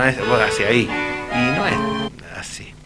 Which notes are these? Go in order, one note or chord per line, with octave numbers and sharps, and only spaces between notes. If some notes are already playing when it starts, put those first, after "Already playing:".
A4 B4 C#5 D#6
B3 D4 F#4
D#5 F5 F#5 G#5 B5 D#6
C#3 A3 G5 C6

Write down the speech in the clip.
a eso, hacia ahí. Y no es así,